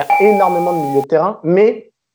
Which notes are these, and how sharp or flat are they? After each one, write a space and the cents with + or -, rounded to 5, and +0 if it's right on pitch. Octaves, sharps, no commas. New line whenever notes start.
G#5 -40